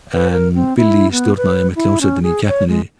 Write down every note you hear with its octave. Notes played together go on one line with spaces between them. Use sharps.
B4
A#4
C4
E4
B3
B4
E4
C#4
G#4
C#5
G#3